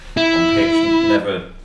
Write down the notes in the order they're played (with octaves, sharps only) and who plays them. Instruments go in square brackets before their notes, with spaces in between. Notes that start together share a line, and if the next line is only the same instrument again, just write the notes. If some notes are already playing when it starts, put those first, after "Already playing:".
[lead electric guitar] E4